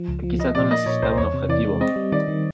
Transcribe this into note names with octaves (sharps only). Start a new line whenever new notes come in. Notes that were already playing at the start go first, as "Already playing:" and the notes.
Already playing: F3
C#2
F3
F3 D#5
A#2 D5
A#3 D#5
A#2 C#5
C2 C5
E2 C#5
C3
E3 D5
G#3
C4 D#5
G3
D#3 D5
D#3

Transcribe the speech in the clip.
que quizás no necesitaba un objetivo?